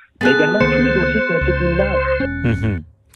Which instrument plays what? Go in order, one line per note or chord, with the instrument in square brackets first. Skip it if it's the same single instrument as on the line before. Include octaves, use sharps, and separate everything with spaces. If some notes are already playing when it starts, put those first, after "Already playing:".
[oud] B3 G#4 A4 [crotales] F#6 A6
[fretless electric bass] C#2 D#3 A#3 [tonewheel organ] C5 [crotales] C#7
[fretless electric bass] C#2
E1 C#4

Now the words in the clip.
mais également tous les dossiers qui impliquent des mineurs. Mhm.